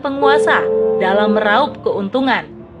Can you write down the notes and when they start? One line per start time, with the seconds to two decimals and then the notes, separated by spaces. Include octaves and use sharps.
0.22 G3 A3 A4 C5